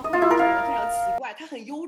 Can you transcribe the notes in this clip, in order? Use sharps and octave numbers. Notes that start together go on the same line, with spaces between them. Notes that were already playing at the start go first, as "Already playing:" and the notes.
D#5
F4
E4
A#4
F5